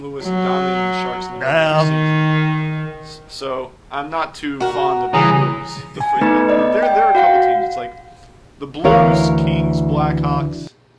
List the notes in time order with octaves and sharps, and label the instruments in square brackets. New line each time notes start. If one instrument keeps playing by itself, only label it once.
[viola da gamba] F#3
D#3
[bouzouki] F#4 A#4
[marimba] C#3 G3 [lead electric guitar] E3 [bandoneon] G#4 A#5
[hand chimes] G#5
A3 B3 D#4 B4
D5 D#5
G5
F#4 F5 F#5
[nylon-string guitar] D2 E3 A#4 C#5 F5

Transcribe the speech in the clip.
Louis dominating the Sharks in the regular No. season. So I'm not too fond of the Blues. The, there, there are a couple teams. It's like the Blues, Kings, Blackhawks.